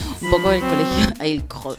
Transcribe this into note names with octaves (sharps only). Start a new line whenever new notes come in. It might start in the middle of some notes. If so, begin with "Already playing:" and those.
F3 B5
F#3 C4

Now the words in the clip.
un poco el colegio el